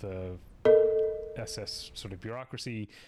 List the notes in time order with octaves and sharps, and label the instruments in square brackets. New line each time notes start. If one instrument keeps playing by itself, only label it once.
[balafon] A4 A#4 D#5